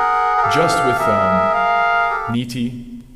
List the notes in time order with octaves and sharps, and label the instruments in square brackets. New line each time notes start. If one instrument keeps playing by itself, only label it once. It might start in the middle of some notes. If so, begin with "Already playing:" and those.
Already playing: [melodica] G#4 A#4 [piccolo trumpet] F#5
[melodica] A#4
[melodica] G4 A4 [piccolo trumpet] F5
[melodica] G#4 A#4 [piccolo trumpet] E5
[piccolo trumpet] F5
[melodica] G4 A4